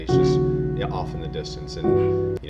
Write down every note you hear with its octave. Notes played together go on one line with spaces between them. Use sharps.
D#2 C#3 F3 F#4
G2 E3 G3 F#4